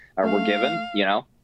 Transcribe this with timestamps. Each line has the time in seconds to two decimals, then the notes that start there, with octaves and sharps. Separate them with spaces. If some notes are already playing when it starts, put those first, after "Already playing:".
0.24 A3 F5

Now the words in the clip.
or were given. You know,